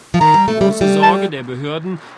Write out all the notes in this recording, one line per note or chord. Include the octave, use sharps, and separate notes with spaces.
F3
D#3 A#5
G3
A3
G3
A3
G3
A5